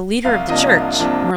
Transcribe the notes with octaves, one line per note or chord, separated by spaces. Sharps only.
C2 F5
C3 F3 A#3 D4 D#5
C2
C3 F3 A#3 D4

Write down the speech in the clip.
leader of the church. And we're